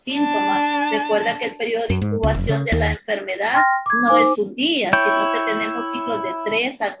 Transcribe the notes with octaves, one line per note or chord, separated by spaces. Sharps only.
D4 A5
F#2
G#2
C#2
F1
C#3
D#2
G5 C6 F6 A#6
D6 G#6
D#4 C5 G#5 D6
E4 C#5 G5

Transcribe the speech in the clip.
síntomas. Recuerda que el periodo de incubación de la enfermedad no es un día, sino que tenemos ciclos de 3 a